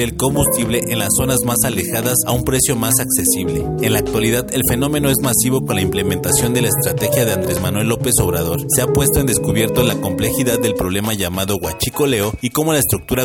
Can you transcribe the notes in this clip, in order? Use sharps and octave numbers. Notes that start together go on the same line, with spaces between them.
F3
A3
C#5
F3 C5
F3
A2
A2
A2 B4
A2
A2
F3
D#4
A#2
D#4
D#4
G3
C4
C4
C4
G#3 A#4
D#3 G#4
D#3 F#4
C4 G4
C4 G#4
G#3
G#3
C4
F3 A4
F3
A3
A3
A3
D3
D4 F#4
G4
D4 G#4
C#3 A4
C#3
A4
F#3
A#4
C#3
C#3 B4
C#3
D5
C#3 C#5
F#3
C#3 C5
C#3
C#3
C#3
E3 A4
E3
C#3
C#3
A4
D#3 G#4
G#3
A#4
C#4
B4
D#3
G#3 C5
B4
D#3 C5
C#4
C#4
B4
C4 C5
C4
B4
C4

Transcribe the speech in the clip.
el combustible en las zonas más alejadas a un precio más accesible. En la actualidad, el fenómeno es masivo con la implementación de la estrategia de Andrés Manuel López Obrador. Se ha puesto en descubierto la complejidad del problema llamado huachicoleo y cómo la estructura